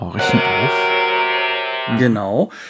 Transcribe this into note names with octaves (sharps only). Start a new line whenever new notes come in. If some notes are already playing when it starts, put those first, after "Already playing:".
C3 F#3 A#4 F#5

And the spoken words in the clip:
horchen auf. Mhm. Genau.